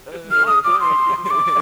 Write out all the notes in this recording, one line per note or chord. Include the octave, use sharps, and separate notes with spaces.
F6
D#6
D6
C6
C6
D6